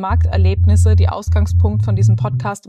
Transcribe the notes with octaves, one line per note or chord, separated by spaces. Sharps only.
E2
F2
F2
E2
F2
G#2
G#2
A2
B2
B2